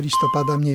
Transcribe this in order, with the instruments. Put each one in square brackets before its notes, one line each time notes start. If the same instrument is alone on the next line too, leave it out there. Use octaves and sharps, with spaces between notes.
[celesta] C6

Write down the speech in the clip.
listopada mniej